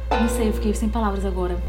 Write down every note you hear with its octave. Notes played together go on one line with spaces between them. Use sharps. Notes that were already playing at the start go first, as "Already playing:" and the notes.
A#3 F4 B4 G5 A5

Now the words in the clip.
não sei, eu fiquei sem palavras agora.